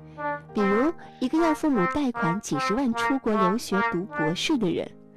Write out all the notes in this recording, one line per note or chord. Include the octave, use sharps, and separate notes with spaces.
D4
C4
A#3
C4
A#3
C4
A#3
A3
A#3
D4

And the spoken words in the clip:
比如一个要父母贷款几十万出国留学读博士的人，